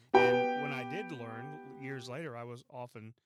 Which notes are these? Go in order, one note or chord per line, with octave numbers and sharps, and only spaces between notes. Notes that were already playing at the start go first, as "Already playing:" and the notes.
B3 G4 G5